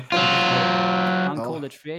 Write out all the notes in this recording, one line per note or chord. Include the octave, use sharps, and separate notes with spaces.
F#3 F4